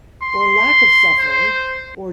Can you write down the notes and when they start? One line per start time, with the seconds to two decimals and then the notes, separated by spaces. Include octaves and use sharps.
0.23 C6
1.20 C5